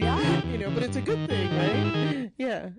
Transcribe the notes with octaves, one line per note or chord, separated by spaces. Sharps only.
E2 G4
G#4
C#3 E3
G4
E2
C#3 E3
G2
D#3
G2 G#4
G4
D#3
G#4
E4
G#2 G4
E4
D#3 G#4
G4